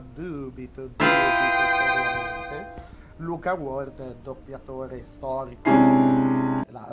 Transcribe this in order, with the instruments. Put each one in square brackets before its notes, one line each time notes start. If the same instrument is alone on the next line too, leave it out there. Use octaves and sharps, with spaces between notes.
[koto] E4 F4 B4 [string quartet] G5 C6 D#6
[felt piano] C3 G#3 C#4 D4 E4 C7